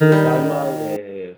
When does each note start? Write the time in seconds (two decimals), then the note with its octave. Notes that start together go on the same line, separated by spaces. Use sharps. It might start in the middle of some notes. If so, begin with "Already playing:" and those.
Already playing: D#3
0.12 G3